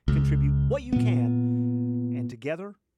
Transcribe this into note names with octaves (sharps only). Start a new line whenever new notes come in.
C#2
A#2 B3